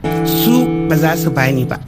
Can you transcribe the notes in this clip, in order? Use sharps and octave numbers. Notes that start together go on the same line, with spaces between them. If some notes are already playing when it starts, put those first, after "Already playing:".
D3 E3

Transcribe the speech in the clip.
Su ba za su bani ba.